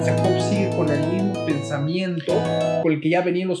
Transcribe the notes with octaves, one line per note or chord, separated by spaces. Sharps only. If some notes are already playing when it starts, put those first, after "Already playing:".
Already playing: A2 E3 B3 D#4
A4
G#4
F#4
G#4
A4
A4
E4
D#4
E4
F#4
D#5
C#5
G#2 E3 B3 D#4 B4
C#5
E5